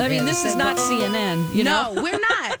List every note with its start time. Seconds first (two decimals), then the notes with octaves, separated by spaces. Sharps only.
0.19 F4
0.77 B3
1.00 B4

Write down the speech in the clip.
I mean, uh, this is not CNN. You no, know, we're not.